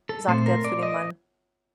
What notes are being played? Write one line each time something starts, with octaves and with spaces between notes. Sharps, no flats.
A4
A#2 A3 C4 C5
A#4
D5
D#5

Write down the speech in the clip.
sagte er zu dem Mann.